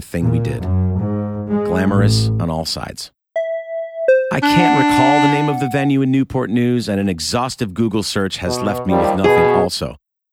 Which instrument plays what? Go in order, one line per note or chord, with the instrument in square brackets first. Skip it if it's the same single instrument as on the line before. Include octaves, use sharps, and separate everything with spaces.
[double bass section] A#2
F#2
G#2
G#3
A1
[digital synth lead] E5
C5
[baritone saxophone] D4 [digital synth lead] F#6
[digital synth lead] F#5
[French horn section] B2
D#2 F3 G3
[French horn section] B2 [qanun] G#4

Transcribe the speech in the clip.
thing we did. Glamorous on all sides. I can't recall the name of the venue in Newport News, and an exhaustive Google search has left me with nothing also.